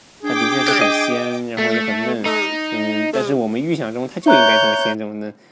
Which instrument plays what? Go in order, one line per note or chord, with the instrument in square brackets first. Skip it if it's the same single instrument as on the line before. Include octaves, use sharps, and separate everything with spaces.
[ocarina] D4 [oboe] G#4 [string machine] G5 D6
[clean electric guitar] D#5
[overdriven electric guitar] A3
D#4
[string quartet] C#5 G6 [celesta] E5 A#5 F#6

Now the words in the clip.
它的确是很鲜，然后也很嫩，嗯，但是我们预想中它就应该这么鲜这么嫩，